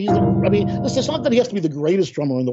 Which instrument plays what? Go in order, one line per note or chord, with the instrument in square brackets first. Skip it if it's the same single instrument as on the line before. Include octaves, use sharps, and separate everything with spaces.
[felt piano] F#1 C2 A#2 G3 E4 F5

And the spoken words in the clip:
He's the. I mean, it's, it's not that he has to be the greatest drummer in the